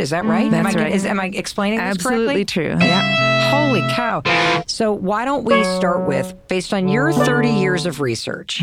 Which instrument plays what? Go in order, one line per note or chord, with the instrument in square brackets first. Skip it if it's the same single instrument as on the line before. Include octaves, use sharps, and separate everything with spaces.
[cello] A3
G3
[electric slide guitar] C#3 G3 F5 [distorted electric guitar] E5
[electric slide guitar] C3 A3
[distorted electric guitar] E3 F3 [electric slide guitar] A4 B4 F5
[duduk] F#3 [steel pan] C#5
[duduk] D3
[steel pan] B3 D5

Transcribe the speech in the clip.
Is that right? That's am I, right. Is, am I explaining this Absolutely true. Yep. Holy cow. So why don't we start with, based on your 30 years of research.